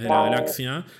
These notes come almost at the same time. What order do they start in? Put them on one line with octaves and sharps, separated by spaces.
F#3 D#3 G3